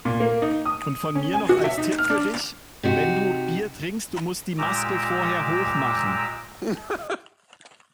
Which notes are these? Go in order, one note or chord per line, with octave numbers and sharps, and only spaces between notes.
A#2
A#3
D#4
D#6
C#4
G#5
F#4
E5
D#4
F6
D4
C3 D#4 F#4
A#2 G#3 G4 A#5 D6 E6